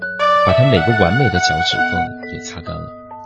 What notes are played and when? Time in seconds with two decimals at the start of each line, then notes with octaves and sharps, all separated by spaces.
0.19 D5
0.49 E5
0.76 F#5
1.35 F#5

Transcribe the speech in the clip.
把它每个完美的脚趾缝也擦干了。